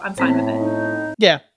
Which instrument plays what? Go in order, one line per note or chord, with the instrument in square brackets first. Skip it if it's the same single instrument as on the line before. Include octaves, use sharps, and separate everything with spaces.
[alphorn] A2 [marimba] B3 C4 C5
[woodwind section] D#4